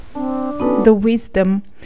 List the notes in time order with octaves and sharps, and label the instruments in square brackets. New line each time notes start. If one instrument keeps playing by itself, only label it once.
[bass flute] C4 [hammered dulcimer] D4
[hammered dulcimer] F#3 A4 D5 [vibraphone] B3 D#4 B4 [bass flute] C#4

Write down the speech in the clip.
the wisdom